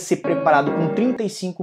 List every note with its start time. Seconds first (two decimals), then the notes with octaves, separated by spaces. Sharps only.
0.24 E3 C#4
0.66 G3 A#3 D#4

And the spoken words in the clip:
se preparado com 35